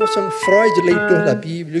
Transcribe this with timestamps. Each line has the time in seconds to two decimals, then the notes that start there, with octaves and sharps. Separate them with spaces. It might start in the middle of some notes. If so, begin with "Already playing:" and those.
0.01 A4
0.43 B5
0.91 G#3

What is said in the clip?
mostrando Freud, leitor da Bíblia,